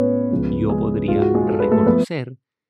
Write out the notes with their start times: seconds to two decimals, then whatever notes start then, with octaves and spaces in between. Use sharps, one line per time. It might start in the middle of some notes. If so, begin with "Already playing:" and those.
Already playing: A2 G#3 B3 C#4 B4 C#5
0.31 C#2 C#3 F3 G#3
0.70 G#3 G#4
1.08 G#2 G#3 F4
1.21 F#4
1.34 G#3 G#4
1.48 A4
1.60 B4
1.71 A3 A4
1.86 F3 A3 B3 B4